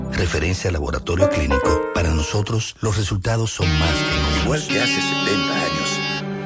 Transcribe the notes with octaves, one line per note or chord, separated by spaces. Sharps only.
C#4 D4
B4 C5
D#4 A4 A#4 C5
D#3
C#4